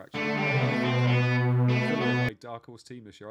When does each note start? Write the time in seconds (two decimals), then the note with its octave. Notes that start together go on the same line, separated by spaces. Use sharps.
0.14 D3 A3
0.37 G3
0.51 C3 B3
0.61 B2 A3
0.84 C4
1.07 B3
1.69 A3
2.00 B3